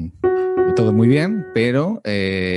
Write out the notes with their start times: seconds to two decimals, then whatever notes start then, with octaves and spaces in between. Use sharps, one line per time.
0.24 F#4
0.57 F#4